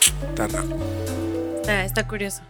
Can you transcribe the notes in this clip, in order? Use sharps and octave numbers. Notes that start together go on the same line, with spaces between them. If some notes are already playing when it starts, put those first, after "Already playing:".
C#4
D4 E4
E4
D#4
E4
D#4
D4 C#5
A4
C4
E4
B4
D5